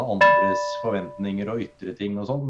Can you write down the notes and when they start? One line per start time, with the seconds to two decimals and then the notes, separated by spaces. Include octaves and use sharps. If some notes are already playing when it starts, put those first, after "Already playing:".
0.21 D5 B5 A6 E7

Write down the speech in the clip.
andres forventninger og ytre ting og sånn.